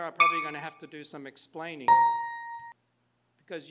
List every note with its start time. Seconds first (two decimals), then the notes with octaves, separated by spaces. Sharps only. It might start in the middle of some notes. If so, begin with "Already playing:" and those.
0.20 D6 C#7 D#7
1.88 A#5